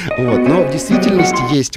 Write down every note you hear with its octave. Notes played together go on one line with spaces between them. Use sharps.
D#5
B3 F#4
C#4 C5 E5 G#5
F#3 G#3 B3 G4 D5 D#5
G2 F4 F#4 A4 F#5
E4 C6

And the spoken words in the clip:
Вот. Но в действительности есть